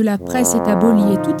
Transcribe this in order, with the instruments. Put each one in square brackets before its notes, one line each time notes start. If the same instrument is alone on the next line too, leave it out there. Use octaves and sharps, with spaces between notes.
[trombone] F2
[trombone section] F3 D#4